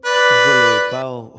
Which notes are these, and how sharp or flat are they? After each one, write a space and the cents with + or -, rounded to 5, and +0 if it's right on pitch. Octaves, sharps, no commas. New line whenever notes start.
B4 +0 D5 +0